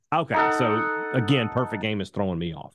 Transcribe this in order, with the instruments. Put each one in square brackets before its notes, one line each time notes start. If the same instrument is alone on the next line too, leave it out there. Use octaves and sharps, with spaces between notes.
[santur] D#4 A4 F#5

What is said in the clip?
Okay, so again, perfect game is throwing me off.